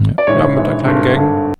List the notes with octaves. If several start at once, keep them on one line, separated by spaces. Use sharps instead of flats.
D5
A#1 G#2 E3 C#5
A#1 G#2 E3
G#1 G2 D3
G#1 G2 D3